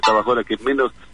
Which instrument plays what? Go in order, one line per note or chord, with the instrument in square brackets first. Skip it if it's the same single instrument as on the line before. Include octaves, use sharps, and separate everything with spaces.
[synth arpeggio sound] A5 B5 D6 E6 F6 A#6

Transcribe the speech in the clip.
y trabajadoras que menos